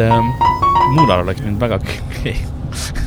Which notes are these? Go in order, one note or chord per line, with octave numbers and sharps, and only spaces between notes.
A#5
A#5
B5
C#6
A#5
B5
B5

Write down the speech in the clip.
ähm, muulal oleks mind väga,